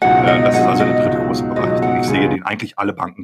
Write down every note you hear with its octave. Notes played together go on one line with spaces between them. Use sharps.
C#2 B2 F#3 D#4 F#4 F#5
D#5
C#2 B2 F#3 D#4 F#4 F#5
D#5
C#2 B2 F#3 D#4 F#4
C#2 B2 F#3 D#4 F#4 D#5
F#5
C#2 C#3 G#3 B3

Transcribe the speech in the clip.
Äh, das ist also der dritte große Bereich, den ich sehe, den eigentlich alle Banken